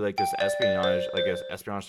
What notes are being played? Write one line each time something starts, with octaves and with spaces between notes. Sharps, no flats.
G5
D5
D5
C5
C5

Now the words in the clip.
like this espionage, like a espionage